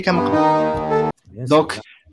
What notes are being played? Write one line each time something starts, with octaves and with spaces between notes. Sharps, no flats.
G2 B3
D#3 D#4
D#2
D#2
A4